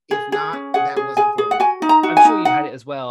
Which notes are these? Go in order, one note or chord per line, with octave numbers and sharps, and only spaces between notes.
G#4
G#4
C#4
G#4 F#5
G#4
G#4 G#5
G#4
F#5
F#4 G#5
D#4
A#5
F#4
G#5
D#4
D#4 F#5